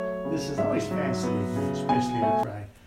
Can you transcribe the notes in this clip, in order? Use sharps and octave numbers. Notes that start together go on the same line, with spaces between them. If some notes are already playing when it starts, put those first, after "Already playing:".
Already playing: F#3 A3 C#5
C#3
G#2 E5
F#3
B3
C#3
B2 G#5
A3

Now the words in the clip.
this has always fascinated me, especially after I,